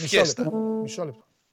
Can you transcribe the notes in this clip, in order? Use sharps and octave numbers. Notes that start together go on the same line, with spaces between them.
B3
D#3
A3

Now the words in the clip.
Μισό φιέστα. λεπτό. Μισό λεπτό.